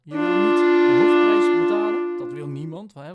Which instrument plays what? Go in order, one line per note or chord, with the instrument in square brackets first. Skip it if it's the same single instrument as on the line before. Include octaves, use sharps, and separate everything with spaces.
[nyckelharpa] D4 F4